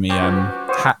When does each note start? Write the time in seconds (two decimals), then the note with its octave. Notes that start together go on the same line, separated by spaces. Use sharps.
0.09 C4 C#4 G4
0.22 F4 F#4 B4 D6
0.69 F#4 C5 C#5 F5 F#5 C#6 D#6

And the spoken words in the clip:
me. Um, ha-